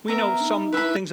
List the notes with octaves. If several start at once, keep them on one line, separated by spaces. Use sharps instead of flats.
B3 A#4 E5 A#5
B3
D#4
D#4
E4 B4 E5 B5